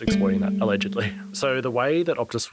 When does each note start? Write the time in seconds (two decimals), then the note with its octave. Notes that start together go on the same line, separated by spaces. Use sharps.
0.07 G3 A3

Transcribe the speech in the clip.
exploiting that allegedly. So the way that Optus